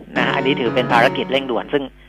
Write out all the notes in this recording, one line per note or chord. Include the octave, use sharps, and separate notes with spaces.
D3 F#3
C#3 E3
D3 F#3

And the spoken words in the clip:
นะอันนี้ถือเป็นภารกิจเร่งด่วน ซึ่ง